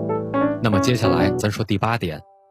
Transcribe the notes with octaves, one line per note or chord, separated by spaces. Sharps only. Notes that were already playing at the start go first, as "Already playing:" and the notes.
Already playing: A2 E3 G3
A4
C#4
D4
C#4
E2 B2 F#3 C#4
D4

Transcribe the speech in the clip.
那么接下来咱说第八点，